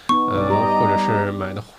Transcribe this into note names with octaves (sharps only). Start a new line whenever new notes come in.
B3 D#4 C#6
B1 C#4 G4 D5 D6
G2 G3 G4 D#5 A#5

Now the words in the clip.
嗯，或者是买的